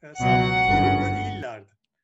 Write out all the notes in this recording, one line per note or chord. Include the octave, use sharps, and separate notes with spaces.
C#2 B2 F#3 F#5
G1 F#2 C#3